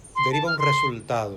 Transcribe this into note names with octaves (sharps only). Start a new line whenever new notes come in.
C6
A5
F6
C6